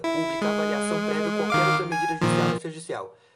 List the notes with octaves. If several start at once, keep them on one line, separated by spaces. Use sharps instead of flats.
E4
G#3
D#3 F5 D6
G#5
A#2 D#3 F3